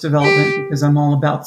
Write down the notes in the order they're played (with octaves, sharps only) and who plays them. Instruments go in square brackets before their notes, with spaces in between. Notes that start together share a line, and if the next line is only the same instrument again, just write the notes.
[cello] G4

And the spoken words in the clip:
development because I'm all about